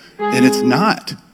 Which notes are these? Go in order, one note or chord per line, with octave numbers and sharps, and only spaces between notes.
G#3 G#4
C4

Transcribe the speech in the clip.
And it's not.